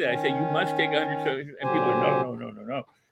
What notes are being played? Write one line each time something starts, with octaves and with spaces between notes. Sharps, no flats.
D#3 C#4
A#2 D3 F#3 G4 C5 G#5